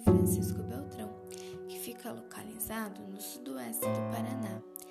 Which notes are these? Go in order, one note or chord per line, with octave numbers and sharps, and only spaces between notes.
F2 G#2 F3 F#3
A2 C5